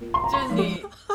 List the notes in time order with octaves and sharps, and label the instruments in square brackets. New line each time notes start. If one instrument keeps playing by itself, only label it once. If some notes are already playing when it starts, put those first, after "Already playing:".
Already playing: [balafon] A#3 F4 A#4
[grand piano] C6
A#5
C6
[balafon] F3 G#3 D#4